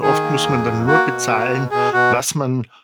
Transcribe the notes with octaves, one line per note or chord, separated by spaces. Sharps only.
D#3 G#4
A#3
F2
A#3
A#3 F#4
B2
A#3
B2
B2 G#4
B2 F#4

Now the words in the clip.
Oft muss man dann nur bezahlen, was man